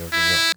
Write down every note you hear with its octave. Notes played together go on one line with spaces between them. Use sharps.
E4